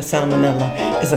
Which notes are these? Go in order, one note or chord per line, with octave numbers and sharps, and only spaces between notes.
F2 G3 C#5
F3 G#3 B3 C#4
F#2 F#5
D2 D4 D#5
G#3 C4 D#4 E4 F#4 G4
A#4 B4 D5 G#5